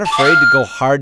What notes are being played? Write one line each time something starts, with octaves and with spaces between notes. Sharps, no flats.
A5
D6
F5
F6